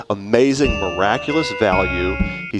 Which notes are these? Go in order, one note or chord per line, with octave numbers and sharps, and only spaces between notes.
D#2 C#3 D5 E7 F7
B4 C7
C2 C#4 F6 C#7 D#7
D3 F3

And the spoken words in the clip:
amazing, miraculous value, he